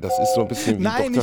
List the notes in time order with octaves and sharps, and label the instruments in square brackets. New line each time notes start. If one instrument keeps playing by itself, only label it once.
[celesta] C5 F#5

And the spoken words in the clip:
Das ist so ein bisschen wie Nein, Dr.